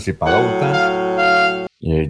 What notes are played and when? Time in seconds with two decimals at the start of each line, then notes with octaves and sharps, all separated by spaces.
0.23 A2 F#3 F#5
0.71 F5
1.17 F5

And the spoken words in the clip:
Zipagauta. Eh,